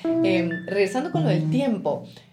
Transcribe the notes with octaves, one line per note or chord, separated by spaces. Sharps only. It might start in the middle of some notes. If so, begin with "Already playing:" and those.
E4
A6
D#3